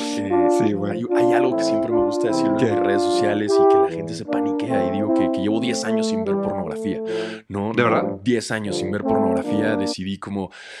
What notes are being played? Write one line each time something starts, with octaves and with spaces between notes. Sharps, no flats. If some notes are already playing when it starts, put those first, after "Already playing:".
Already playing: A#3 D4
D4 F4
G2 F3
D4 F4
A2 E3 C4 E4
D4 F4
E2 C3 E3 C4 E4
D4 F4
G2 F3
E4 G4
E2 E3
A#3 D4
E2 E3 A3 C4
C4 E4
A2 E3 A3 C4
A3
G2 E3 G3
A3
A2 F3
G2 F3
G2 D3 F3
A3 C4
G2 D3 F3 A#3 D4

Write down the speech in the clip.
eh, Sí, güey. hay, hay algo que siempre me gusta decirlo ¿Qué? en mis redes sociales y que la gente se paniquea y digo que, que llevo 10 años sin ver pornografía. ¿no? ¿De No, verdad? 10 años sin ver pornografía. Decidí como,